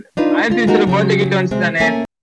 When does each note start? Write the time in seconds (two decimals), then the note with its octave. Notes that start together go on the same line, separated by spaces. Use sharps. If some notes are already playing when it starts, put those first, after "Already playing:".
0.17 D4 D#4 F4 B4
0.50 D3 F4
0.67 G#3 A#3 D#4 F#4 G#4 A#4
0.87 C#3 F#3 G4
1.51 C3 G#3 C4
1.80 A3 A#3 C#4 G#5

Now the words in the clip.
ஆயிரத்தி சில பர்த்டே கிட்ட வந்துச்சு தானே